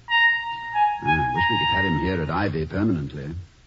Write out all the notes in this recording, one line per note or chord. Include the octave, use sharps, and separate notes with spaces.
A#5
G#5
G#5
A#5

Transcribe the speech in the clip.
Ah, I wish we could have him here at Ivy permanently.